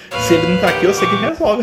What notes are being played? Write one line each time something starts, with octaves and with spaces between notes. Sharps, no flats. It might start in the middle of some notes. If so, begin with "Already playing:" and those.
A1 D#2 B4 C#5 F5
D#3 G4 F#5
A#2 E3 G4 C#6 D6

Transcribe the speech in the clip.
Se ele não está aqui, eu sei que resolve.